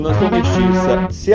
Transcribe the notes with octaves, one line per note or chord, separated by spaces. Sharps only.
G#2
G#3
A#3
F#2
F#3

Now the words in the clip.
Nação Mestiça se